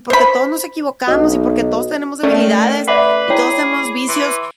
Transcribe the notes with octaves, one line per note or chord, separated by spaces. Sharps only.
C5 B5
B1 F#4 D#5
D#3 A3 C#4 D5
B4 D5 E5 F#5 B5 D6 C7
E4 G#4 C#5 G5
E3 C6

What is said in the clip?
porque todos nos equivocamos y porque todos tenemos debilidades y todos tenemos vicios